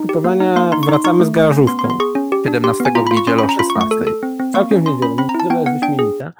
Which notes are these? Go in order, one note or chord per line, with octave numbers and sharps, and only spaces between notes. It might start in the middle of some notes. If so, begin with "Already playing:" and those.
Already playing: D#4
G4
A#3
D#4
A#3 C6
D#4 C6
C#6
D#4 C6
D#4 C#6
A3
A3
C#4
B3 C6
C6
B3
C6
G#4 C#6
C#4
G4
D4
G4 C6
B3
G#5
F4 A#5
B5
F4
C#6
C#4 C6
B5
C#4
A#5
F4 B5
C#6
A3
C#6
A4
A4
C4
C4
A#3 C#6
C#4
C#4 C6
C#4 B5
C4 B5
A#5
E4
A5
B3 G5
B3 F#5
D4 G5
G#4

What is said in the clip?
kupowania wracamy z garażówką. 17 w niedzielę o 16. Całkiem w niedzielę. Niedziela jest wyśmienita.